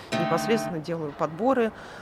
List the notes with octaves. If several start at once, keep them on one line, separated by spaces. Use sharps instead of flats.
D3 D#3 A3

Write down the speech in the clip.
непосредственно делаю подборы,